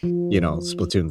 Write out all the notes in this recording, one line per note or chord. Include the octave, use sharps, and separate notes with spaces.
F3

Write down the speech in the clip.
You know, Splatoon